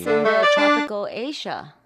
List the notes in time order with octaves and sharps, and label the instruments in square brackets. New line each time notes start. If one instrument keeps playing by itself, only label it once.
[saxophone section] D3
A3
D5
D4